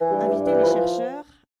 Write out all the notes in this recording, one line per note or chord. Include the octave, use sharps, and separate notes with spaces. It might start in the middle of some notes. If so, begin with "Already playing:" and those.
Already playing: E3
G2
G2
E3
F3 B4